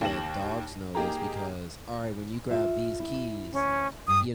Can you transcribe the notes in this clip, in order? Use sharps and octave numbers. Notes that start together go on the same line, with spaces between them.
D#2 G4 G5 A#6 E7 F#7
A#3 D#4 G4 G#4 A#5
F4 E5
E4
D2 C#4
G2 D#6